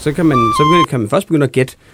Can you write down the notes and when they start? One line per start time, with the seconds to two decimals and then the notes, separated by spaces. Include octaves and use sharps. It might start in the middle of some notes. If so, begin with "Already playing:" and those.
0.33 D6
0.56 C6